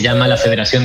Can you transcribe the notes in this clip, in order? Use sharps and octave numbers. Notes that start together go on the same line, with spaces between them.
C#5
C#5
C#5